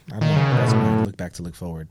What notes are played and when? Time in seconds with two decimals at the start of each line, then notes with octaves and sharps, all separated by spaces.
0.21 D#3
0.36 C#3
0.52 B2
0.68 A2